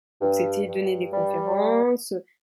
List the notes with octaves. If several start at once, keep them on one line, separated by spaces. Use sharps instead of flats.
G2
G2
G3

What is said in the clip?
Donc c'était donner des conférences,